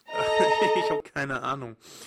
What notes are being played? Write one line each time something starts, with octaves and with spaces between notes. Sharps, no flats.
A4 D#5 A#5